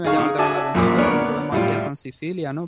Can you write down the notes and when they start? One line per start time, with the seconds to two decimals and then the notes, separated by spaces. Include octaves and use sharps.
0.05 D#4 G#4 F5 C#6
0.38 F#4 D5 E5 G#5 A5 D6
0.74 A#1 F#2 A#2 D6
0.98 B3 D4 A#4 C#5 D5
1.52 A2 G3 F4